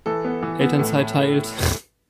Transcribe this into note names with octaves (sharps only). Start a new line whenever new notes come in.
E3 A4
B3
E3
B3
A2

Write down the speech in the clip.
Elternzeit teilt,